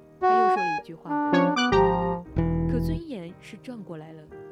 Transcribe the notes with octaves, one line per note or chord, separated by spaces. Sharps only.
F#4
G#5
D4
F3 C#4 C#5
B3 D6 F#6
G#1 F3 G4 A#5
E1 E3